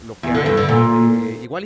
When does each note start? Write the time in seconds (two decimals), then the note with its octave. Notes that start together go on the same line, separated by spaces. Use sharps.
0.23 E2
0.35 D3
0.46 G2
0.57 D3
0.69 A#2